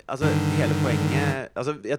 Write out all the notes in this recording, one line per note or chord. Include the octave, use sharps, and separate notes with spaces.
G2 D3 D#3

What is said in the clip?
altså, hele poenget Altså, jeg